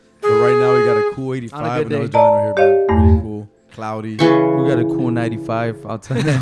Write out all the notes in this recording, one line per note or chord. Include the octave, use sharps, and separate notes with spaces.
G#4
D5 D#5 A5 A#5
G4 C#5 D#5 F5
E2 G2 A3
C#3 E3 C#6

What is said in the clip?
But right now we got a cool 85 On a good when I was driving over here, man. Really cool. Cloudy. We got a cool 95 outside